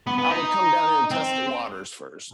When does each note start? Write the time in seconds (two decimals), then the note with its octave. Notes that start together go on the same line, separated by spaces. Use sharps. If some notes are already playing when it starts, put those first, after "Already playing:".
0.07 B3
0.18 B3
0.30 D#4
1.11 C4